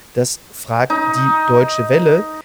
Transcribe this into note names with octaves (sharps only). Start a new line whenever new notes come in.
D#4